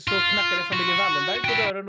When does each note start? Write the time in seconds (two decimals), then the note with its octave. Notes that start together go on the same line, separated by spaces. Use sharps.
0.08 F4
0.73 F#4
1.45 E4 G5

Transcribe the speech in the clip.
så knackade familjen Wallenberg på dörren